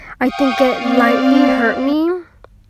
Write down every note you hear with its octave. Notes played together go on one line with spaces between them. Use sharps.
F5 G5 C#6 D#6
C4 D5 F5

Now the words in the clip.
I think it lightly hurt me